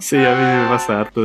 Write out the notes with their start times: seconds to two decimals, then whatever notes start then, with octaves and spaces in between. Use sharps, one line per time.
0.15 C4 F#4 F#5
0.54 A5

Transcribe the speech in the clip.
Sí, a mí me pasa harto